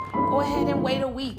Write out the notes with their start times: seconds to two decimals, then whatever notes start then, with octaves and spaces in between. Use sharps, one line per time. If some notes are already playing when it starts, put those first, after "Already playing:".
Already playing: C6
0.14 G2 E3 A3 C4 B5
0.34 G2
0.54 D3 F3 A#3
0.75 G#1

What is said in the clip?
go ahead and wait a week.